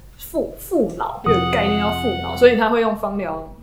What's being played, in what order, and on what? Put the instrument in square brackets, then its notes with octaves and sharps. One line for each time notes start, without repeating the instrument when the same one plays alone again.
[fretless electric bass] F2 C3 F3 [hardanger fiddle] F#5 [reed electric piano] D#6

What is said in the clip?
腹腹脑有一个概念叫腹脑，所以他会用芳疗。